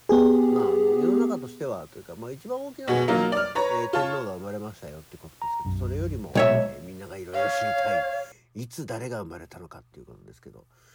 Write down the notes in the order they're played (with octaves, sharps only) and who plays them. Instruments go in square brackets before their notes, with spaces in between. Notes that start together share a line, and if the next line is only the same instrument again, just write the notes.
[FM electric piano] B3 G4 G#4
[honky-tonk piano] B2 F#4 G#4
F#3 A#3 D#4 F4
D5 F6
B4 C#5 A#5
F4 C#5 A5
[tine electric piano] A#5
B1 F#2
[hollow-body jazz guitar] B1 C#5 E5 [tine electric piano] A#2 G#3
[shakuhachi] C#5 [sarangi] F5